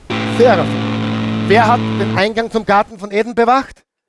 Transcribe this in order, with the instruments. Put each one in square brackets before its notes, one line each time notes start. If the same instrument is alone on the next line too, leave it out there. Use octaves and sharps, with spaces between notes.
[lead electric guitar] A2 G4